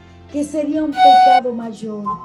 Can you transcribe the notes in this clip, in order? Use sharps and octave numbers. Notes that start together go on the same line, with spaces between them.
F#5